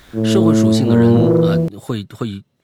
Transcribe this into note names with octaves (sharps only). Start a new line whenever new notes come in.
A2
A#2
E3